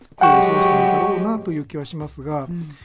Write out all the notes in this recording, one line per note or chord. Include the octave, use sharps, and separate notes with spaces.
F#3 G#3 G4 F#5 G5 C#6